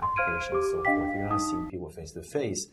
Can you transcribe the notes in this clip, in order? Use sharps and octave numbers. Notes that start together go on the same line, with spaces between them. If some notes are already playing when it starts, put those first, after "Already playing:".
C6
C5 F5 F6 G#6 D7 D#7
G4 D6
D4 D#5 F5 G5 B6
D#4 D#6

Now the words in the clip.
applications and so forth. You're not seeing people face to face.